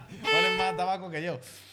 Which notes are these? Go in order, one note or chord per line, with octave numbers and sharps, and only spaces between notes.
A4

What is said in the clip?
huelen más a tabaco que yo.